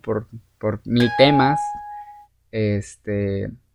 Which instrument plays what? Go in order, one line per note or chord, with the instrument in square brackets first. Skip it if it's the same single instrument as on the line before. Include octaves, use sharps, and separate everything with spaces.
[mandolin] G#5